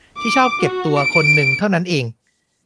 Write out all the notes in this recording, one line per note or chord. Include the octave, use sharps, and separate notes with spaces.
D6
F#4
D7